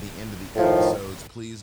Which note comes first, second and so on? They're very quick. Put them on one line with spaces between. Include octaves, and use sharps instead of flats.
A2 F3 D#3